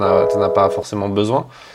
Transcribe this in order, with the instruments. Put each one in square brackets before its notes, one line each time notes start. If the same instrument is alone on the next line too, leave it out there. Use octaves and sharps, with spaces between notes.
[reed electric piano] G#4 B4 D#5 E5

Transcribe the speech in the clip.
as, t'en as pas forcément besoin.